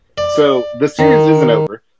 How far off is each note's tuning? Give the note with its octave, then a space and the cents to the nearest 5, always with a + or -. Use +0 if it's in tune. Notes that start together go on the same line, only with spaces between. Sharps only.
D5 +15
D#3 -5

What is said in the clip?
So the series isn't over.